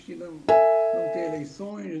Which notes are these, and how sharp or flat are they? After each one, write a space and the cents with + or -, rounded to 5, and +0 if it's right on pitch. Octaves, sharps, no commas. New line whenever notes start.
A4 +35 E5 +0 G#5 +0